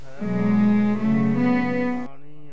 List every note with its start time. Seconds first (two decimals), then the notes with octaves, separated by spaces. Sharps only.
0.20 B2 F#3 G#3
0.99 C#3 F#3 A3
1.39 B3